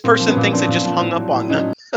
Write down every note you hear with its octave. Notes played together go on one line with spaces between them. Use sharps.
A#2 A#3 C4
F3
B3 C#4
A#2
F3 C4 D4
A#2
F3
A2
F#3
A2
F#3 C#4 D#4